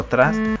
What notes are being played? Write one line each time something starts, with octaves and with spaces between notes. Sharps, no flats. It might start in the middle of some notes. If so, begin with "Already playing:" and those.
A3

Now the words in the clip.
atrás